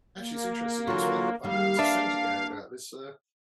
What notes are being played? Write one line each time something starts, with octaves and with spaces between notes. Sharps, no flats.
A#3
D3 E3 F#3 F4 F#4
D#3 G3 A#3 F5
D4 B4 E5